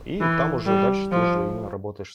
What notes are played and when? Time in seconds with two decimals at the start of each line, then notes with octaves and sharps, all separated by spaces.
0.21 E3
0.66 G3
1.12 F3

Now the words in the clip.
и там уже дальше ты уже именно работаешь